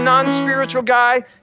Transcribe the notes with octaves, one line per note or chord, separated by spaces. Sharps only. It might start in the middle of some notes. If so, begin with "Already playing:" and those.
Already playing: E3
C#4